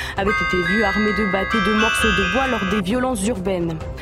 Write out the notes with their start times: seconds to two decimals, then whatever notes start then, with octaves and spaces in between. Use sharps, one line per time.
0.26 C#6 D#6 G6 C7
0.66 G#6 B6
1.50 D6 E6 G6 D7 G7
1.77 C#6 F#6 E7 F#7
2.01 D#6 G6 G#6 E7 F7 G7
2.23 D#7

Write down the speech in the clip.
avaient été vus armés de battes et de morceaux de bois lors des violences urbaines.